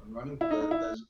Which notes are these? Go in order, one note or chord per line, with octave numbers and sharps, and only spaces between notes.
E4
D#4
D#4
E4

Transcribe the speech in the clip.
and running because there's